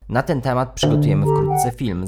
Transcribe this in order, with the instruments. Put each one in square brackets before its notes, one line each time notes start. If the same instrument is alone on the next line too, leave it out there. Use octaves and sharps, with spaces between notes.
[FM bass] D3
[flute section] G4 A4 A#5
F#5 G5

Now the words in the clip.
Na ten temat przygotujemy wkrótce film.